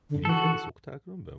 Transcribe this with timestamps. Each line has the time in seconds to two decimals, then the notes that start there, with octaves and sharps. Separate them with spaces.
0.10 D3
0.25 E3 F#4 A4
0.41 E3